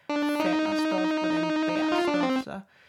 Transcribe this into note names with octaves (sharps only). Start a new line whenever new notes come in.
D4
D#4
F4
D4
C4